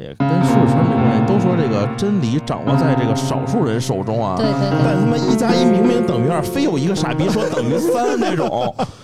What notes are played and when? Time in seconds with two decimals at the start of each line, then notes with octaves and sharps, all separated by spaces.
0.20 C#3
0.41 C3
0.48 A#2
0.76 A2
0.98 A2
1.05 A#2
2.67 C#3
2.74 C3
4.44 C#3
4.71 D#3
5.22 F#3
5.28 A3
5.49 F3
5.56 F#3
5.84 F3
6.97 D#3